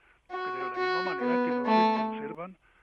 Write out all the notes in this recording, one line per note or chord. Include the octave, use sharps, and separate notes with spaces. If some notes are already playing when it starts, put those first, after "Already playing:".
F#4
F#4
B3
A3